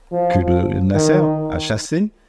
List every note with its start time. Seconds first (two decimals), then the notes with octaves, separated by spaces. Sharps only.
0.12 F3
0.95 D#3